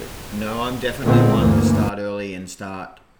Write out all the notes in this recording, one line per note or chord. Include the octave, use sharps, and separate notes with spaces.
A#2 D3 G#3 B3 C4
D2 G2 E3 A#3